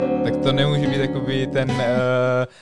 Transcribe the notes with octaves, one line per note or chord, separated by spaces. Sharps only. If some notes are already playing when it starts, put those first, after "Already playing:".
Already playing: D2 D3 F#3 C4
C#4
B3